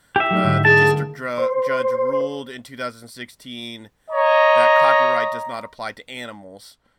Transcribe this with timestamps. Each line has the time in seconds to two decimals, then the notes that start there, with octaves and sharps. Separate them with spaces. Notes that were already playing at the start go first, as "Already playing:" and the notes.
0.16 E4 G4 E5
0.30 F#3 A3 D#4
0.44 G#2 D3
0.65 G#4 A5 D7
0.78 A#3 G4
1.38 C5
4.11 C#5 D#5 A#5